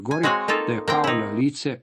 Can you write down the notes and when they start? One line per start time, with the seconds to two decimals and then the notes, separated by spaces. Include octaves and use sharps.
0.11 G#5
0.23 G#3 C4 F#4 C#5 G#5
0.48 A#3 D#4 F4 A4
0.88 A#3 C4 G5
1.04 D#4 E4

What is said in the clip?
gori, da je pao na lice